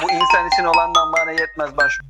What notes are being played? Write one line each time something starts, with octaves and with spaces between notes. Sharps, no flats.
G5
C6
A#5
G5
A#5
D#6
C7
A#6
G6